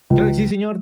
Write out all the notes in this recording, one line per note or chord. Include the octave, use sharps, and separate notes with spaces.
C#2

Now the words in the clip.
Claro que sí, señor.